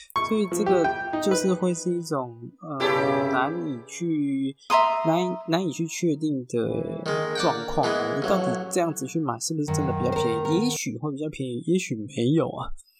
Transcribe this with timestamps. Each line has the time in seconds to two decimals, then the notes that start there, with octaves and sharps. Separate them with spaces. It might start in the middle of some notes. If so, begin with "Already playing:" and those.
0.16 C#6
0.52 F3
0.66 G4
0.84 G5
1.13 D#4
1.31 B4
2.80 G2 C#3 E4 G4 A4
4.70 E5 A#5 C6 D#6
6.65 E3
7.06 D3 D#3 G#3 A#3 A#4
7.36 D5 F#5 G5
7.83 E3 G#3 B3
8.22 A1 F#3 A4 C#5 E5
9.68 F#2 D#3
10.12 A#4 C5
10.45 B3 A#4